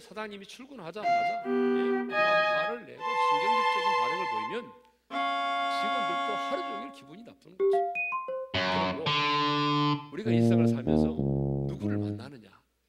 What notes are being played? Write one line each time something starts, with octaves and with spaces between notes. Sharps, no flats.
F5
B3 G4
D#5 G#5
B4 A5 C6
C#4 F5
G4
F5
D#7
C6
C5
F#2
D3
A#2
D#2
C#2
G#2